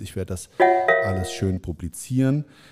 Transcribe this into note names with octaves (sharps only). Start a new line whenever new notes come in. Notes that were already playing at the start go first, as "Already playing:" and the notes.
F4 C#5 D#5 E5 F#5
A#4 C#5 E5 F5